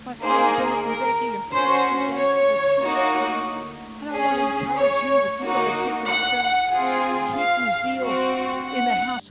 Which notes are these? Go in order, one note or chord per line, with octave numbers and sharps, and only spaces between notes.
A#3 D#4 G#4 C5
A#4
C#4 F#4 C5
C#5
A#3 D#4 F#4
C#4 G#4
C#5
A#3 D#4 F#4
F#5
C4 F4 G#4
F5
C4 F#4
F#5